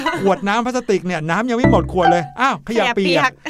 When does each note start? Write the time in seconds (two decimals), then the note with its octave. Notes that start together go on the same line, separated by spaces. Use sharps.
0.06 B5 F#6 C7
1.64 C2 D4 E4 B6
2.03 F#5 G5 G6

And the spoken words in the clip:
ขวดน้ำพลาสติกเนี่ยน้ำยังไม่หมดขวดเลยอ้าวขยะเปียกก